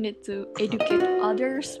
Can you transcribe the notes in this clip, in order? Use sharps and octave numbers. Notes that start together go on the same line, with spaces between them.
D#5
F4
F#4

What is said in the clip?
need to educate others,